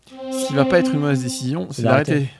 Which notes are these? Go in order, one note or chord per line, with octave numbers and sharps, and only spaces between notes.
C4
C4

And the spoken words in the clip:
Ce qui va pas être une mauvaise décision, c'est d'arrêter.